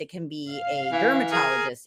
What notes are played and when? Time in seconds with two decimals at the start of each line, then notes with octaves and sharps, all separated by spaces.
0.49 F5
0.92 E3
1.31 G#4 A#4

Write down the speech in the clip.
It can be a dermatologist.